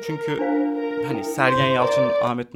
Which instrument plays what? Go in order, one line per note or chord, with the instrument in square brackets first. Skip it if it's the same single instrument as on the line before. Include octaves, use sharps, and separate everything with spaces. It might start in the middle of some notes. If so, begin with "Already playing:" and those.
Already playing: [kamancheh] A#4
[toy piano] D4 F4 C5 F5
[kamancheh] A#4
[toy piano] E4 A4 E5 G5
[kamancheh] C5
[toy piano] A#4 E5 A#5 [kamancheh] D5